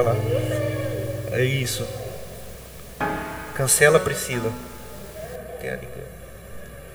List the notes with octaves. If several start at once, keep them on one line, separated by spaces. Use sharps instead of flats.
G#2 B2
C2 F2 D#3 F3 G#3 G#5
F#3
B2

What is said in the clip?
lá. É isso. Cancela Priscila.